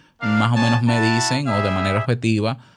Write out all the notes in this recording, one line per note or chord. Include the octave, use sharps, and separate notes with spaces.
A#3 D4 F5
G#3 B3 C#5 G#5 A5
E4 F#4 A5
G3 G#4 E5